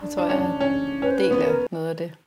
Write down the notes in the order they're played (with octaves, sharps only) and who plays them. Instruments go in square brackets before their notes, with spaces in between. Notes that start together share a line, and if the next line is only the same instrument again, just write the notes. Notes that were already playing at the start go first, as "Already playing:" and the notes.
Already playing: [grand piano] D4
D4
C#4
D4
C#4
[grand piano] C#4 [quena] B4
[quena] C5
B4
[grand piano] B3
[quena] A#4